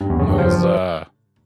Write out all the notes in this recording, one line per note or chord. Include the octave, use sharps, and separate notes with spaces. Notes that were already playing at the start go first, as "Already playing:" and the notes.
G2
E2
C#3
G2
F3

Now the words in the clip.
мы за